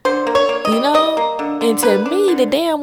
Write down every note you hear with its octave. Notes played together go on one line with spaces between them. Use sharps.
D3 C5
A#3
C#5
A#3
D#5
G3
G3 D#5
A#3
D3
D3
A#3 B4
D4
D3